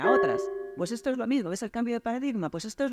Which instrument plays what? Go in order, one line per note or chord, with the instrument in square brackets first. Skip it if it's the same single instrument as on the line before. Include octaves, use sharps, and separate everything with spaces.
[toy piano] F#4 G4 D5 F5 C6 C#6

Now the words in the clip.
a otras. Pues esto es lo mismo, ¿ves el cambio de paradigma? Pues esto es